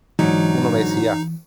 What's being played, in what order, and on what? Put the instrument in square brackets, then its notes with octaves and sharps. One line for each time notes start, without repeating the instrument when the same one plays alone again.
[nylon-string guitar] G#2 D3 F#3 [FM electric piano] E3 [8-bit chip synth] D#4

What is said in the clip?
Uno me decía,